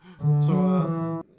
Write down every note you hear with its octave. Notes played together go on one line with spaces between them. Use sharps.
D3
F#3
E3